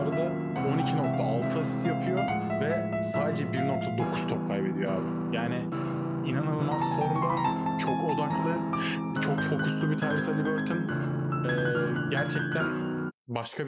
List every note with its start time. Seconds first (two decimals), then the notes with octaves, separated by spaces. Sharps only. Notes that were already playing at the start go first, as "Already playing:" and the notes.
Already playing: D#3 F#3 A#3 C#4 F4 E5 F5
0.12 E5
0.56 C3 E3 G#3 C4 F#5
0.80 G5
0.84 F#5
1.04 E5
1.13 F5
1.42 C3 E3 G#3 C4 E5
1.85 F5
2.06 E5
2.17 F5
2.28 A2 F3 G#3 F#5
2.50 E5
2.70 E5
2.93 E5
3.14 A2 F3 G#3 E5
3.57 F5
3.68 E5
3.81 F5
3.99 E3 G3 B3 G#5
4.86 E3 G3 B3
5.72 C#3 E3 G3 B3 E4
6.59 C#3 E3 G3 B3 E4
6.71 A#5
6.81 A5
6.91 G#5
7.01 G5
7.16 C#6
7.22 C6
7.30 B5
7.37 A#5
7.44 E3 G#3 C4 E4 A5
7.66 A5
7.87 G#5
8.09 A5
8.30 E3 G#3 C4 E4 A#5
8.73 D6
9.16 D#3 G#3 C4 F#6
9.38 G6
9.59 F#6
9.81 G6
10.02 D#3 G#3 C4 G#6
10.10 G6
10.18 G#6
10.45 G6
10.58 G#6
10.71 G6
10.89 C#3 E3 A3 D4 F4 F#6
11.32 E6
11.49 G#6
11.58 G6
11.65 F#6
11.75 C#3 E3 A3 D4 F4 F6
11.96 F#6
12.17 G#6
12.35 F#6
12.39 G6
12.52 F#6
12.60 D#3 F#3 B3 D#4 F#4 F6